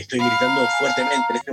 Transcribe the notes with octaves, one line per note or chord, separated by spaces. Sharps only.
F5 B5
B5
A#5
A5
G#5
A5
A#5
A#5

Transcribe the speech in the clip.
estoy militando fuertemente. En este